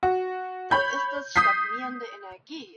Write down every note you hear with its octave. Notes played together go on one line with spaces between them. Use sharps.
F#4
C#5 B5 G6
D#6 G6 B6 C7